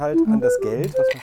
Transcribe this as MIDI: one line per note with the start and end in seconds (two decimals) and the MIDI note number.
0.13 0.22 64
0.26 0.36 57
0.41 0.58 71
0.60 0.70 67
0.75 0.89 50
0.93 1.09 72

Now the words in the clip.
halt an das Geld, was man